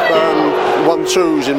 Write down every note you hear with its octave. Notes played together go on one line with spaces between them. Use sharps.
F#4 G#4 A#4 D5 E5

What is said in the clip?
um, one-twos in